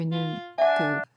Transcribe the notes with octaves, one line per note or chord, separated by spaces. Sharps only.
F4
D4 E5 F#5 G#5